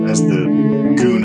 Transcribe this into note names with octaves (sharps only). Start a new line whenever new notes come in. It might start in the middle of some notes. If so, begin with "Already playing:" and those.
Already playing: E3 A3
D3
D3 A3
C#3
C#3
D3
F#3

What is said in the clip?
as the goon